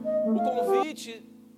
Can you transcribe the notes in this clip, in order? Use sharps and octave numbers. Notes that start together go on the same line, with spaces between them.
D#5
A3
F5
B4
G4